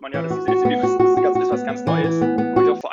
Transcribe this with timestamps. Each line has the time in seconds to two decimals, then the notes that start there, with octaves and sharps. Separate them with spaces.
0.14 E3
0.30 F#4
0.48 F#4
0.65 B3
0.83 F#4
1.00 F#4
1.17 F#4
1.35 F#4
1.52 B3
1.69 B3
1.87 E3
2.04 E3
2.21 B3
2.38 B3
2.56 F#4